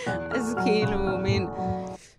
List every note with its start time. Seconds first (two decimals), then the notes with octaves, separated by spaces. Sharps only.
0.07 E2 F#6
0.32 A3 F6
0.56 F#3 F6
0.82 C#3 F#6
1.07 E2 F6
1.31 A3
1.57 F#3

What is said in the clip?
אז כאילו, מין...